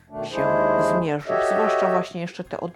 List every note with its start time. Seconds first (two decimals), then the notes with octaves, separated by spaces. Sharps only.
0.10 B2 D#3 A3 D4
0.31 D#2 G#3 D4 E4 G#4 C5
1.27 F#4 G4 A4 C#5 D#5 E5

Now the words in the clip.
się zmierzyć. Zwłaszcza właśnie jeszcze te